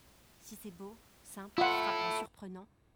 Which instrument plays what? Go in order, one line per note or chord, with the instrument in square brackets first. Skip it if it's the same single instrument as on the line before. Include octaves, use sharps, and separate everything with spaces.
[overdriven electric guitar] E4 A4 [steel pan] F4 F#5